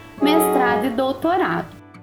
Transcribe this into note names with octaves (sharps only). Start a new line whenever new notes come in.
F#3 C#4 G#4 D#5